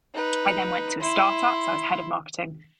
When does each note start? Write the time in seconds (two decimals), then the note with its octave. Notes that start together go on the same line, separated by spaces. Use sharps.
0.14 D#4 B4
1.01 E4 C6